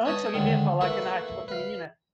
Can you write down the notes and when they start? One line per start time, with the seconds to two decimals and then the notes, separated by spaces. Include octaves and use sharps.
0.05 B4 C#5 D#5 G#5 A5
0.34 D#2 D3 D#3 G#3
0.81 A3 A#3 E4 B4 E5
1.48 B4 F5